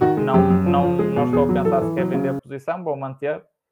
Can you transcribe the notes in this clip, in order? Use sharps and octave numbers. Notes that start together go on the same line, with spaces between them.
D#3 F#4
G#3
F#2 G4
F#2
F3
F3
G#3 G#4
B2
E2 G#4
F#3
E3 A4
E3
F#3
C#3